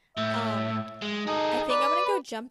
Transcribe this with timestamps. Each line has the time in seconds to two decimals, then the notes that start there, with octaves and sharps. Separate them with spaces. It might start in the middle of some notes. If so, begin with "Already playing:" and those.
0.17 A2 E5
1.02 G#3
1.27 D#4 G#4 A4
1.70 B4 D5
2.06 B4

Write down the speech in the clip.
Um, I think I'm gonna go jump